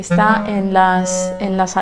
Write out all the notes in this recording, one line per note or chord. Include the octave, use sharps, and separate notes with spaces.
F3
G#3
F#3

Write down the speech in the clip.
está en las, en las